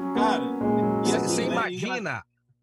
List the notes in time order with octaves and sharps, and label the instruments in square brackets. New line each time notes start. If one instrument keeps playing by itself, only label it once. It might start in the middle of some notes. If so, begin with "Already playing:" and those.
Already playing: [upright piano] F#3 [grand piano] C#4
[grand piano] A#3 [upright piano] B3
[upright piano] A#2 [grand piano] G#3
[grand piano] F#3
[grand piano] F3 [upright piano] B3
[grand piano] F3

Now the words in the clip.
Cara, você assim, né, imagina